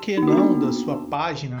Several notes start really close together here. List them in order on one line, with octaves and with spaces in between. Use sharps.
D#4 A#3 F#4 D4 B3